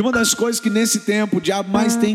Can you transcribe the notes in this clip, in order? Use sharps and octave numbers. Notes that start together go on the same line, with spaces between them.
F6
A#3